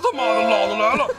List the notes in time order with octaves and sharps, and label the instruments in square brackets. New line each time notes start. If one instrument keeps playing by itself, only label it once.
[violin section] E4 C5 F5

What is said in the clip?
他妈的，老子来了！